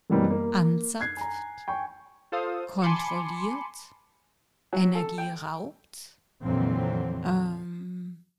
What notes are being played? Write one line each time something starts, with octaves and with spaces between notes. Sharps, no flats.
F#2 B2 E3 G3 A#3 C4
A#3
F#6 G#6 C7
G#5 A#5
G5 G#5 C#6
F4 A4 C5 F5 D#6
G#5 A5 B5 C6 D6 C#7
F#3
A4
G5
F2 A#2 D3 E3 F#3 C4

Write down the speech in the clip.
anzapft, kontrolliert Energie raubt. Ähm,